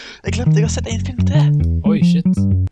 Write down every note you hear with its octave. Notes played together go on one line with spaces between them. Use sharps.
F1
D#3
E1
F#1
F#2
D3
E2
G#3
F3
F#3
G2
F#2